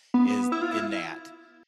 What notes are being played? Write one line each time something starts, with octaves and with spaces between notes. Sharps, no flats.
B3
E4
F4
E4